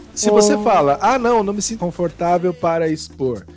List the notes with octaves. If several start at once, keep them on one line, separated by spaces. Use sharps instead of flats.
G#3